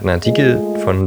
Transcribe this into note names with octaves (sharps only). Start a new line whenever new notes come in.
G#3 A3 F4 G#4 D#5